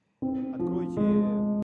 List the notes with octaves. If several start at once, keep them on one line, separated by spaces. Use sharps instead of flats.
C4
F3
G#3